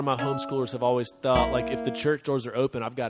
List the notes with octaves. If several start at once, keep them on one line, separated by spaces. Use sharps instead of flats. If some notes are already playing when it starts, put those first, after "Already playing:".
C#4 E5
B1 A#3 E4 A#5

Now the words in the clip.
of my homeschoolers have always thought like if the church doors are open i've got